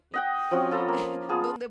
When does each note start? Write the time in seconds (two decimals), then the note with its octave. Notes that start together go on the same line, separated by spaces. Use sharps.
0.14 D#5 F#5 G5
0.51 F3 C4 C#4 F#4
0.71 F4 A4 A#5 B5
0.88 A#3
1.29 B3 F4 G#4 A5